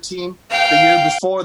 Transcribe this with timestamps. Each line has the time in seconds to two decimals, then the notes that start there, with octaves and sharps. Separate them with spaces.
0.50 F5 G5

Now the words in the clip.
team the year before